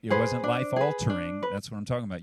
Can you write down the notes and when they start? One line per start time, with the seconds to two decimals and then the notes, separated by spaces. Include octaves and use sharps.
0.10 G#4 B4 C5
0.44 D4
0.76 G#4 B4
1.10 D4
1.43 B4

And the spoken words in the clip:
It wasn't life altering. That's what I'm talking about.